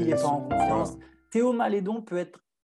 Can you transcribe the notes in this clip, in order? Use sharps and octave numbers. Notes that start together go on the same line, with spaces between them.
C3 D5
D4
C2 F5
G5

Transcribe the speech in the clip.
Il n'est pas en confiance. Théo Malédon peut être